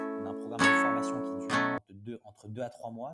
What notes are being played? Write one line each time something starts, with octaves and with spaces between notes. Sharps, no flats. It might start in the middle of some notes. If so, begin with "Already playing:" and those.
Already playing: A3 C#4 E4
F#3 C#4 E4 A4 C#5
B2 F#3 A3 C#4